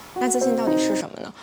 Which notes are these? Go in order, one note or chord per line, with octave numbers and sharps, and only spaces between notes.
F#4
C4
D#4